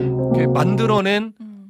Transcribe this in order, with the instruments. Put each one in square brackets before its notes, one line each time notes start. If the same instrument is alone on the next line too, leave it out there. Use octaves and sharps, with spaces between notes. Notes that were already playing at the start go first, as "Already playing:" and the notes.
Already playing: [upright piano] C#2 C3 F#3
C4
C3 F#3 A#3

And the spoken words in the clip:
이렇게 만들어낸 음.